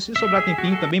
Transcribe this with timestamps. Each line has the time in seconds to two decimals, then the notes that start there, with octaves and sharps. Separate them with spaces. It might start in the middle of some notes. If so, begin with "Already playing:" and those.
0.16 E5
0.36 G#4
0.58 F#4
0.72 A4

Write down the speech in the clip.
se sobrar tempinho também